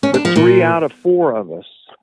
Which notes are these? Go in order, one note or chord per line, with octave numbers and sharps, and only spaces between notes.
C#4
D4
F3
A#2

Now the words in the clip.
But three out of four of us,